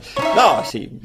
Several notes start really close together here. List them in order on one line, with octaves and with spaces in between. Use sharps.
C#5 C#4 D#4 E5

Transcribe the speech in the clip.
No, sì.